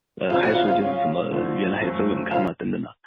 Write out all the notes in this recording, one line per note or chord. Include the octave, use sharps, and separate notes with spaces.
F2 C#3 F3 B3 D4 F4
F#4
F4
F4
C#3 G#3 C#4 F#4
D3 F3 A3 F4
F#2 F3 A3
C#3 F3 F4